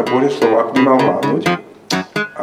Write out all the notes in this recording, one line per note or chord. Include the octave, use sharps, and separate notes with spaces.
B2
A2
B2
C#3
C#3
F2 F3
F#2 F#3
G#3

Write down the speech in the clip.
Božie slovo, ako by mal vládnuť a